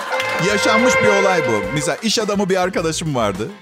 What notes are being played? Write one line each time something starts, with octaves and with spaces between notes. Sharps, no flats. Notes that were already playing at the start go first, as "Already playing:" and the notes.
A#4 C5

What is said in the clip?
yaşanmış bir olay bu. Mesela iş adamı bir arkadaşım vardı.